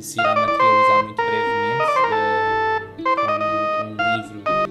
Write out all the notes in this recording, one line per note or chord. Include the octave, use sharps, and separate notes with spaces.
F5
D#5
D5
D5
C5
A#4
D#5
D5
C5
A#4
A4
C5
D5
D#5
D#5
F5
D#5